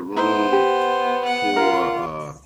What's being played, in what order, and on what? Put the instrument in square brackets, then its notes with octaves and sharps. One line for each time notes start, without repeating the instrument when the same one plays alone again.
[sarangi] B3 [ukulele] D#4 E4 [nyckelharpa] C5
[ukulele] G4
[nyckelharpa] F#5
[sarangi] F4 [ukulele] A#4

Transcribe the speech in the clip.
room for uh